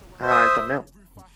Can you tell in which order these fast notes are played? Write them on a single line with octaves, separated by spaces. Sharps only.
C5 E5 D#6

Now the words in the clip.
a ganar el torneo.